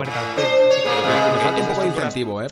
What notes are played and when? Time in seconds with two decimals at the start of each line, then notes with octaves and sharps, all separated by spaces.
0.05 A2
0.36 D4 C5
0.70 C#5
0.84 A2 A#3 G#4
1.04 C3 G#3 B3